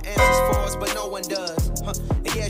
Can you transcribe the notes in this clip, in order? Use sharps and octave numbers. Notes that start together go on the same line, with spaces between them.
C5 D#5 F#5 B5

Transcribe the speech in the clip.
answers for us, but no one does. Huh. And yeah,